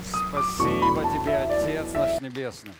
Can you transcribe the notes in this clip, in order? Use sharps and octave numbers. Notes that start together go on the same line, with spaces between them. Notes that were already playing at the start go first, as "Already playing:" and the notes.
Already playing: F#2
D#6
D6
E2 B2 F#3 A3 D4 C#6
B5
A5
E5
D5
E5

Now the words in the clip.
Спасибо тебе, Отец наш Небесный.